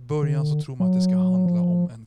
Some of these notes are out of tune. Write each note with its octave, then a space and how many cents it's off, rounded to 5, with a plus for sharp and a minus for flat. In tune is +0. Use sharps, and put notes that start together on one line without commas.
D3 +35
F#3 -10
F3 +10